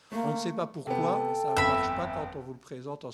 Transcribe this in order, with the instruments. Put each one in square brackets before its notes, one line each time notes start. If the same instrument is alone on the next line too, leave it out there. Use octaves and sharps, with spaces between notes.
[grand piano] A3 [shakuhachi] A#3
[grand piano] C3 B3 [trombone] A4 [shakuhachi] G5
[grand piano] G1 F2 [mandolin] E5 B5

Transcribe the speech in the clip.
On ne sait pas pourquoi ça ne marche pas quand on vous le présente en